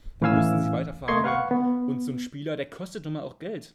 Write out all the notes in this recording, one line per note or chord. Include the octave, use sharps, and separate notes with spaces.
A2 E3 C#4 F5 G#5 E6
A3 A#3 D#5 C6 C#6 G#6
B4 F5 F#5 C#6
B3